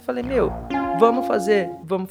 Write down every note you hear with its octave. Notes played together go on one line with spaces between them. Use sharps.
A#1
C#4 F4 G#5